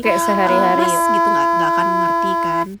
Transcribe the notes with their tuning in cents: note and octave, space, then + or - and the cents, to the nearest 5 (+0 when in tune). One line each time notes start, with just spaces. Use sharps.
E4 +35